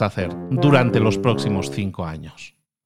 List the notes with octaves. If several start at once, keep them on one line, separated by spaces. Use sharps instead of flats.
F2
F3
G2
C#2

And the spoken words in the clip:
hacer durante los próximos cinco años.